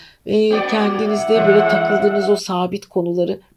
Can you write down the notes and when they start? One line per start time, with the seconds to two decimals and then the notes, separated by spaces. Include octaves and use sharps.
0.50 A#3 F#4 D5
1.04 E5 F#5
1.34 A2 E3 G#3